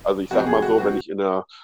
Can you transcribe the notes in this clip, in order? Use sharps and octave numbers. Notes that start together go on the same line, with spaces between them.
F2 C3 F#3 C4 F#4
G#4
F#4
C3 F#3 C4 F#4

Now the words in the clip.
Also ich sage mal so, wenn ich in der